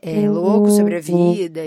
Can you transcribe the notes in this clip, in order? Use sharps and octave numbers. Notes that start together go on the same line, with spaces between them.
G#3
G#3
F3